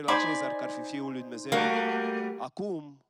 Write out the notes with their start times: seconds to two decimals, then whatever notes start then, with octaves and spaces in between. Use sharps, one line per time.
0.08 D#4 C5 D5 G#5 B5
1.52 G3 A3 A#3 F#4